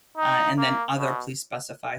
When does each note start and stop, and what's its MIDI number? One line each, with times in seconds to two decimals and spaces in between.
0.17 0.50 63
0.58 0.84 58
0.98 1.22 47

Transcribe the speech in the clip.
uh, and then other, please specify.